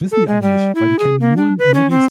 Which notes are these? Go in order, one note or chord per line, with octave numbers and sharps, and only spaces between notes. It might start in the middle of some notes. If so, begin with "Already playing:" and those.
A4
G#3
G3
E4
G#4
A#3
D4
B4
C#4
C4